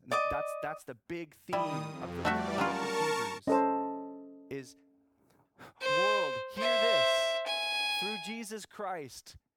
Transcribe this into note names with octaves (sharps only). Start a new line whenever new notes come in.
D5 D#5 D6
D#3 G3 E4 D#6
F2
G3 A3 F#4 D5 E5
F#3 C#4 F4 A#4 A5 C#6
C#4 A4 C5 D#5 A5
C5
C5 E5
G#5